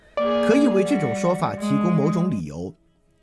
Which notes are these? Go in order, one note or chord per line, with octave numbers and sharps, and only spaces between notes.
A#3 G#4 D5
G3 F#4
G#3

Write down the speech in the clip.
可以为这种说法提供某种理由，